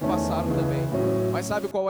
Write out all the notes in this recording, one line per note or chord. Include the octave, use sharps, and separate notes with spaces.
E2 D#3 A3 C#4
C#2 C#3 E3
A2 F#3 C#4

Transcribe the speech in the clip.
passaram também. Mas sabe qual